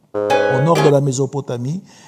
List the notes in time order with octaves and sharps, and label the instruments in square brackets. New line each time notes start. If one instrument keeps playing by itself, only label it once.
[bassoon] G#2
[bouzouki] C#4 [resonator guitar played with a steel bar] B4 G#5
[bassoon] C2 [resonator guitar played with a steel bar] G#3 [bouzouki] C#4 F4 G4